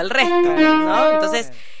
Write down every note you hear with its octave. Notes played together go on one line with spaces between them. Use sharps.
F4
D#4
D#4